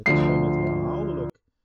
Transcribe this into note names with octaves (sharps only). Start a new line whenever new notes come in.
D2 D3 F3 C7